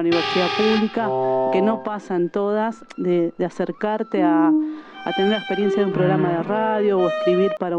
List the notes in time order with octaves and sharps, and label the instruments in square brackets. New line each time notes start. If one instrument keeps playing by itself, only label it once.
[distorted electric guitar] G4 G#4
[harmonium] C3
[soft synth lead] D#4
[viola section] G5
G4
D#3
B3
D#5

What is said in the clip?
universidad pública, que no pasan todas, de acercarte a a tener la experiencia de un programa de radio o escribir para